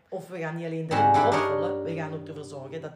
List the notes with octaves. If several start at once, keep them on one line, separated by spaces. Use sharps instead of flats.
G#2 G3 G#3 C4 F#4
G2 G3 E4 B4 B5
D4 D#4 A#4 C#5 D#5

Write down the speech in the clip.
Of we gaan niet alleen de rimpel opvullen. We gaan ook ervoor zorgen dat